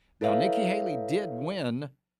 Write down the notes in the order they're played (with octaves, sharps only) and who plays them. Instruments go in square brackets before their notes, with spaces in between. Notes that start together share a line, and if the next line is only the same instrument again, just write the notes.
[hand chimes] E4 A4 B4 C#5 E5 F5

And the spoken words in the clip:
Now, Nikki Haley did win